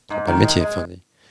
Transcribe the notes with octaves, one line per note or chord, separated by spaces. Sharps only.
G#2
D#3
G#3
G#3